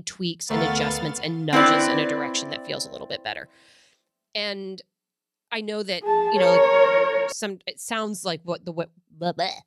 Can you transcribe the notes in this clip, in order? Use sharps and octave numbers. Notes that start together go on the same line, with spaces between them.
D2 A3 B3 A#4 F5 A6
C4 E4 B4 D5
G#4 A5
A#4 C#5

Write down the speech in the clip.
tweaks and adjustments and nudges in a direction that feels a little bit better. And I know that, you know, like some it sounds like what the what blah, blah,